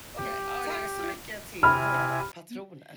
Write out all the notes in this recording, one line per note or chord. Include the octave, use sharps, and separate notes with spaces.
G4
C3 E4 G#5 B5 F6